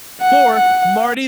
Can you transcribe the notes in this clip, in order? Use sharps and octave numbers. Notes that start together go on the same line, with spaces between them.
F#5
F#5